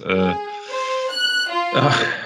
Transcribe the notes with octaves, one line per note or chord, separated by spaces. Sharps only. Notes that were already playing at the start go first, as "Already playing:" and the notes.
G#4
C5
F#6
F4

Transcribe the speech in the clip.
äh, ach,